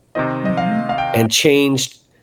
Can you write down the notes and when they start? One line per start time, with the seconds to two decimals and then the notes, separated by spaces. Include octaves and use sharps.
0.15 C3 D#3 C4 D#5
0.45 D#5
0.57 F5
0.89 F5
0.98 G5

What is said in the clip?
mm-hmm. and changed